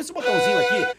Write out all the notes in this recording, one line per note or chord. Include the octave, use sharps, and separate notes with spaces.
B4 F#5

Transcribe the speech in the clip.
esse botãozinho aqui